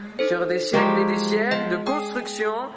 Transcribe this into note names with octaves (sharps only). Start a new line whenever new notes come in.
D#4 A4 C5
F3 F#3 G#3 G4 D5
F3 B3 D#5
G#4 G5 D#6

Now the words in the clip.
Sur des siècles et des siècles de construction,